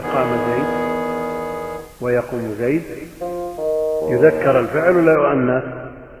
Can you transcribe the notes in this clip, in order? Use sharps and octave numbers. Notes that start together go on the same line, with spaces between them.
E2 D#3 B3 G#4
F3
D#3
D#2
F3
C3